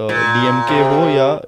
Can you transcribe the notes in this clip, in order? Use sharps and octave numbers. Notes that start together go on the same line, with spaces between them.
A#2
C3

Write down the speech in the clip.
डीएमके हो या